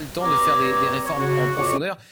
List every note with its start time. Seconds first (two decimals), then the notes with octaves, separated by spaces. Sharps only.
0.21 G2 C4 C#5 A#5 D6
1.04 C#5
1.19 C#3 F#4
1.56 F2 C#5 C#6 D6